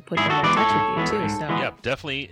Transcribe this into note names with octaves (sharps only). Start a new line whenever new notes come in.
G#2 E4 G#4
F#4 A4
E3 G#3 B3 B4 D5
A4 C#5
G#2
E3 G#3 B3
G#2
E3 G#3 B3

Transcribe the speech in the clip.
put them in touch with you too. Great. So yeah, definitely.